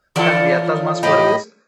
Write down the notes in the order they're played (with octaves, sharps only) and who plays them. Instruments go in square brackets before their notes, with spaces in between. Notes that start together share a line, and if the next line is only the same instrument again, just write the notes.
[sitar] E3 F4 A4 [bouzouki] E4 C#5 D5
[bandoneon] A2 D#5 B5 [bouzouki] F3 D#4 G4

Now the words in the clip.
candidatas más fuertes.